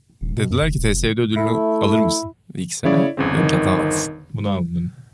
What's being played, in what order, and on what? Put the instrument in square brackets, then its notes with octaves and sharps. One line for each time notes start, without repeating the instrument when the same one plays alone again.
[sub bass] D#1
B2
F#2
F1
D#1
F1
[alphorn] A3 [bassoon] E4
[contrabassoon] C#3 [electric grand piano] E4 C#5 D5
[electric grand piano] G1 E2 C4 [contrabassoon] C#3
[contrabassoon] D#3